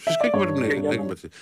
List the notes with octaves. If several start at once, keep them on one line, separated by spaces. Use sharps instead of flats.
E5
D5
G2 C#5
G2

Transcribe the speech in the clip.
Φυσικά και πρέπει να Και να για να- εγκλιματιστεί.